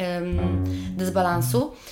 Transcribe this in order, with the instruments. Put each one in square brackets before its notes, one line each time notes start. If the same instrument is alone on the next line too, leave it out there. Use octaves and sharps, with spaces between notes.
[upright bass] E2
F#2
F#2
B2